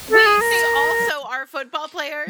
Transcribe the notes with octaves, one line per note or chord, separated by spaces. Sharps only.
A4
G#4
A#4